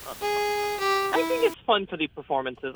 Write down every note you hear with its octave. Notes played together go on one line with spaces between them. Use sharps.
G#4
G4
E4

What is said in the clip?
I think it's fun for the performances.